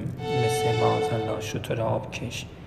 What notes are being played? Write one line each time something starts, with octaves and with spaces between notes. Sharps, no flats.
A4 F#5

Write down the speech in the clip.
مثل الله شطور آب کش